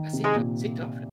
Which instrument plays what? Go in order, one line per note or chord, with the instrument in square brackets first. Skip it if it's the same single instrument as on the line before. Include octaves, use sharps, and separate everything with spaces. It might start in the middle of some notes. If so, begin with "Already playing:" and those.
Already playing: [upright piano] D#3
C3
[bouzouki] G#3 D#4 G#4
[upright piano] A#2